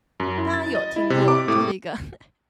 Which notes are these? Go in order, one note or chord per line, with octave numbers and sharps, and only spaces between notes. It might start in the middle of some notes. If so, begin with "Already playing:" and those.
F#2
E4
A6
D#5
E4
C3
D6
A2